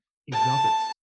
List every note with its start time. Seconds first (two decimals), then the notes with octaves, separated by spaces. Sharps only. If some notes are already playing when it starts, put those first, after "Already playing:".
0.32 A5